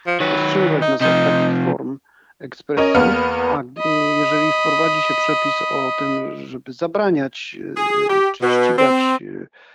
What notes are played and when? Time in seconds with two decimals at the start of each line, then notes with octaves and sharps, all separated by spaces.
0.07 F3
0.20 D#3 F#3 B4
0.82 D#4
1.01 C3 F3 D#4
2.77 C#4 A#4 C#5 D#5
2.95 E2 A#3 B3 F6
3.78 D#5 B5
7.77 G#4
8.09 G4
8.42 B2
8.77 C4